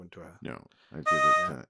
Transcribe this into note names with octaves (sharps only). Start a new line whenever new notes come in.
D#5 D#6